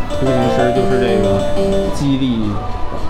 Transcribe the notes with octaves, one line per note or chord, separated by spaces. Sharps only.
D4
D4 C5 E5
E5 G5
A#3
C5 E5
D4 D5 F5
G3
G3
G3
D4
D4
G3
D4